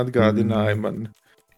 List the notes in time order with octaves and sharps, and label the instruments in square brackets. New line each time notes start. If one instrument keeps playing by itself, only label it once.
[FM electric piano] G#2